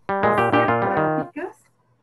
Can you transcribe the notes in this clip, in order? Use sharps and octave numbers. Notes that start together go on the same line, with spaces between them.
G3
A#2 G#3
A#2 G4
A#2 G4
A#2 F4
G3
D#3